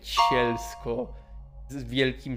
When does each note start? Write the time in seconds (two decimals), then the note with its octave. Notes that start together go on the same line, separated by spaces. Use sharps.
0.17 F5 A#5 C#6 D6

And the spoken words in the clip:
cielsko z wielkim